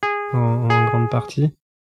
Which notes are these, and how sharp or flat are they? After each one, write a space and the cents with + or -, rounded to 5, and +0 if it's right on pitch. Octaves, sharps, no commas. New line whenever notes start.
G#4 -20
G#4 +5